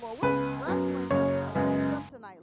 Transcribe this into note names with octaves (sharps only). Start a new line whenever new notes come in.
C#2 C#3 B3 B4
F#2 F#3 B3
F#1 F#2 C#3 C#5
F#2 C#3 G#3 B3